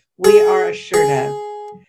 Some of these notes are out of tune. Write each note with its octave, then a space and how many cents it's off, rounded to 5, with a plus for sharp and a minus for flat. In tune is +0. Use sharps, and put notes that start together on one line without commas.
G#4 +30
G#4 +5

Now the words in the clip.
we are assured of.